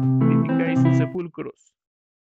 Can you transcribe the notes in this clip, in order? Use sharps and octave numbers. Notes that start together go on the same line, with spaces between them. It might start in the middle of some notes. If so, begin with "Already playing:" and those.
Already playing: C3
E3 A3
E3 C4
C4
C3
E4